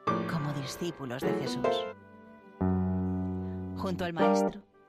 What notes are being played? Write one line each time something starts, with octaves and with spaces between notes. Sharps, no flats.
A#1 A2 D6
E3 F#3 G#3 A3
B3
A4 A#4 C5 E5 F5
F#2
G3 D4 G4 A#4 D5 F5